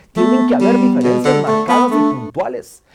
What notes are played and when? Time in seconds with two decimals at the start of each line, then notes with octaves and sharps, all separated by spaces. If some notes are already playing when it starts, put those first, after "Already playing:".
0.16 A3 B3
0.61 G3
1.03 B2
1.25 D3
1.47 A3
1.69 B3
1.90 A3 D4